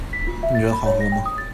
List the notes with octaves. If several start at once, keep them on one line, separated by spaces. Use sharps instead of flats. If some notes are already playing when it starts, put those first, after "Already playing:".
B6
F4
E5
A6
B5
C#5
A#6
G5
D#6
A6